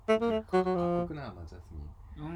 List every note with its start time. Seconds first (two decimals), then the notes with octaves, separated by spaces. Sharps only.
0.08 A3
0.21 A#3
0.30 A3
0.53 F#3
0.66 F#3
0.75 F3